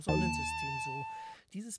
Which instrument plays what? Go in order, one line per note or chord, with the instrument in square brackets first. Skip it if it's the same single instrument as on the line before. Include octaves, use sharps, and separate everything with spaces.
[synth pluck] D#2 [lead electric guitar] A5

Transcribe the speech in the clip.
Sonnensystem so. Dieses